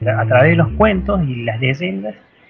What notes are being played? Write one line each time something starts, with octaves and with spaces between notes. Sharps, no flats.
A2
D2
C2